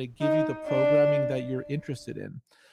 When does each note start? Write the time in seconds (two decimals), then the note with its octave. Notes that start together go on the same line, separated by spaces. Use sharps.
0.21 D#4
0.67 D4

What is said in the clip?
it gives you the programming that you're interested in.